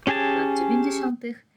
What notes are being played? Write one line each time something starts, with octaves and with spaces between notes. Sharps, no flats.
C#4 G4 G#4 G#5 A5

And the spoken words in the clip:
początku lat 90.